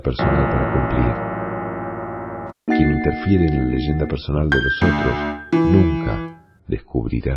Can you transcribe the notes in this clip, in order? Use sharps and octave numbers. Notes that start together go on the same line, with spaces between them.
A1 F#2 A#2
A#3 D#4 F#4 F#5 A6 C7
G6
D2
E3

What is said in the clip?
personal para cumplir. Quien interfiere en la leyenda personal de los otros nunca descubrirá